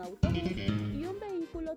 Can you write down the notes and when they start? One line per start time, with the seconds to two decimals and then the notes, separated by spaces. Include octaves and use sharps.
0.23 E2
0.34 E3
0.45 F#3
0.57 G2
0.68 G#2